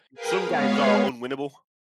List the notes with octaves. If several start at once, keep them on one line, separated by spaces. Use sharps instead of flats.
G#4 A#4 B4 F5 G5 D#6
G#3 B3 C#5 F5